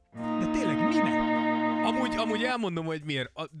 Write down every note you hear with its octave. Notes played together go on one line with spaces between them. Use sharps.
A#2 D#4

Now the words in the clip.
De tényleg minek? Amúgy, amúgy elmondom, hogy miért.